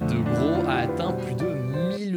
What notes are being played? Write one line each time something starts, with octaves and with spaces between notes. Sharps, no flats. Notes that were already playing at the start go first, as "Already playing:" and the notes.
Already playing: F2 D3 A3 C5
D4
E4
F4
G4
B4
B2 G3 C5
D5
C5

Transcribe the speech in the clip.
de gros a atteint plus de 1000